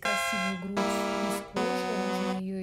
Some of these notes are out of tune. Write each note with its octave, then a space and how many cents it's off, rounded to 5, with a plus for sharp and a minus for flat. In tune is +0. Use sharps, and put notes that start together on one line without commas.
C5 +15 F5 -40 G#5 -40
G3 +30 A#3 +0 E4 +0
F#3 +0 B3 +15